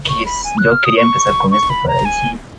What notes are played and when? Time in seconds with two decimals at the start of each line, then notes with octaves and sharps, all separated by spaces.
0.09 C#6
0.26 B5
0.44 G#5
0.58 F#6
0.71 F6
0.85 D#6
0.98 C#6
1.51 C#6
1.70 B5
1.88 A#5
2.05 G#5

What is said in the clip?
quis, yo quería empezar con esto para ahí sí